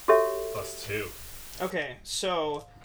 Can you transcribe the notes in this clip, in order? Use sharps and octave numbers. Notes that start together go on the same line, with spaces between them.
F#4 G4 A4 C#5 E5